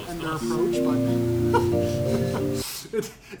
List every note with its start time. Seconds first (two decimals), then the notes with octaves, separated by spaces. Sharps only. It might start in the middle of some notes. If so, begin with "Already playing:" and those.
0.24 D3
0.41 A#3 F4
0.57 F3
0.73 C4 A#4 D5
0.89 A#2
1.07 F3 A#3 F4
1.23 F2
1.39 D3 A#3 D4 F4
1.56 G2
1.72 F3 D4 A#4 D5
1.89 C3
2.05 A#3 G4 C5
2.22 F3
2.38 D4 G4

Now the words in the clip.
and their approach, but it